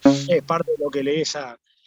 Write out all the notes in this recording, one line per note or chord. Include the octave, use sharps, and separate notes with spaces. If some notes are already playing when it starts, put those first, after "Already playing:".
C#3